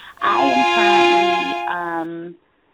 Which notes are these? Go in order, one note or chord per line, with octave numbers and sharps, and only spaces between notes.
F4 G#5